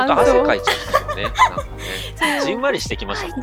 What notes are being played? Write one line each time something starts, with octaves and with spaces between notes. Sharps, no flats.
B4 D5 E5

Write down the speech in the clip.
汗かいちゃうんだよね。なんかね。じんわりしてきましたね。